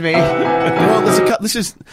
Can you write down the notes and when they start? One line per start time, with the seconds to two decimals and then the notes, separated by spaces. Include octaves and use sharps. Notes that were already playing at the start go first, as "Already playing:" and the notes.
0.14 C3 E3 E5
0.29 F#5
0.45 C3 E3 G#5
0.60 F#5
0.76 C3 D#3 F#3 G#5
1.07 C3 D#3 F#3 D#5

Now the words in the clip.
me? well, there's a cou- this is